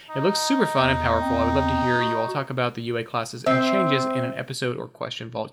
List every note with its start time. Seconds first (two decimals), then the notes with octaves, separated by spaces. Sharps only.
0.10 D#4
0.79 E2
1.22 E2 C4
2.00 F#4
3.46 C4 E5